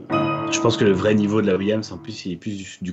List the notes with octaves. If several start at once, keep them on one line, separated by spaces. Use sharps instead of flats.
G1 A2 D#5 D#6 D#7 F#7